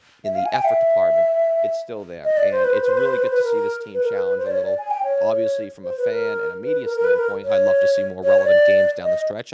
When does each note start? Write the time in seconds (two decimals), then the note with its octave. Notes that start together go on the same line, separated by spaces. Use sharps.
0.25 E5
0.35 F5
0.45 G#5
0.54 G5
0.64 E5
2.25 D#5
2.37 D5
2.52 C5
2.64 B4
2.73 C5
2.82 B4
2.89 C5
2.97 B4
3.05 C5
3.13 B4
3.23 C5
3.31 B4
3.44 A#4
3.94 B4
4.04 A#4
4.14 B4
4.24 B4
4.38 C5
4.46 D5
4.51 C#5
4.64 D5
4.78 G#5
4.90 G5
5.04 C#5
5.84 C5
5.97 B4
6.11 A#4
6.63 B4
6.84 A#4
6.97 A#4
7.04 B4
7.18 A#4
7.44 C#5
8.24 C#5
8.44 D5
9.04 D#5